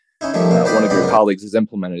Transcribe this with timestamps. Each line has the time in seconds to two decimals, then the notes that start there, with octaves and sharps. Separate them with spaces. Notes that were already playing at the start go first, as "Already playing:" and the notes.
0.21 C#4 D#4 E4
0.34 D#3 F3 G3 A3
0.51 B2 A#3
0.65 B4 C5 D5 D#5 G5 B5
0.90 C#2 F#2 B2 D5 B5
1.03 A#4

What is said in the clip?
uh, one of your colleagues has implemented.